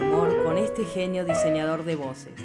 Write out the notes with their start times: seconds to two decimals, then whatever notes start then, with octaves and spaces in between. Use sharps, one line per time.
0.01 G4
0.13 G#4
0.25 A#4
0.38 B4
0.51 C#5
1.29 E5
1.36 D#5